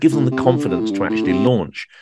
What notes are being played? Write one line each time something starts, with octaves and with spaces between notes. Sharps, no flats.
A2
C3
F3
D3
C3
A2
G2
A2
D3
C3